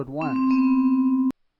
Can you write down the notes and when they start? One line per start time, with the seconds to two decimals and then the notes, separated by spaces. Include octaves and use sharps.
0.21 C4
0.36 C4
0.51 B3